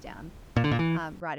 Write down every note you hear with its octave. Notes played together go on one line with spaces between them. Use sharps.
A#2
D3
A#2
E3